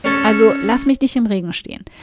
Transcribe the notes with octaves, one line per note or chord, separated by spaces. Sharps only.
C#4 A4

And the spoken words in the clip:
Also lass mich nicht im Regen stehen.